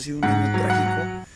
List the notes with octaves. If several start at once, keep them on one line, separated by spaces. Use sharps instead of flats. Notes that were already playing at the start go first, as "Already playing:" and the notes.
G#2 F#5
F#3
F#5
F#3